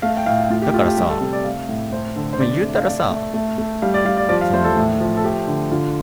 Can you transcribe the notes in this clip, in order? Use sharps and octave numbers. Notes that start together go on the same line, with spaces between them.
A3 F5
G5
A2 F5
A2 F4
G4
A3 F4
G4
G3 G4
A4
C3 A4
D5
A3 F5
A2
A3 C5
D3 A4
C5
C3 D5
A3
F5
A3 D5
A3
A3
A3
G3 F5
D5
G3 F5
D5
F3 D5
F5
A3 C5
A4
A2
F3
A4
A3 G4
D3
D3 F4